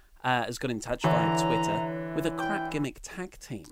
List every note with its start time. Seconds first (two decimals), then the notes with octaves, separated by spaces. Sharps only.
1.04 D3 E3 E4 C#5 E5 A#5
2.39 G5